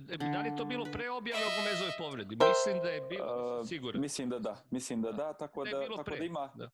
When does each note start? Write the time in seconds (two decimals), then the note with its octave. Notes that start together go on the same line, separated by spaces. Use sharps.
0.20 D3
0.85 B4
1.31 D#5 E5
2.40 A#4 C5 E5 G5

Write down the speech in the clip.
da li to bilo pre objave o Gomezove povredi? Mislim da je bilo, uh, sigurno. Mislim da da, mislim da da, tako da, da, tako da ima, da.